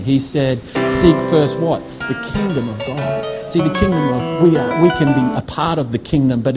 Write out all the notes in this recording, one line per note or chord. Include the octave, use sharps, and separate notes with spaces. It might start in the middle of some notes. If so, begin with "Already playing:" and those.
C3 E3 G3 C4 E4
A#3
D#3 G3 B3 C4
C#5
C#5 A5
C#3 A3 C#4
D#5
F#3
C#5
B3
E3
B3
E4
F#5
D4
A3